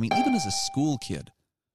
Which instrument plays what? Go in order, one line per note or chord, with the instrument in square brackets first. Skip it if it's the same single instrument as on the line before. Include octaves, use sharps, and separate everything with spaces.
[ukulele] G5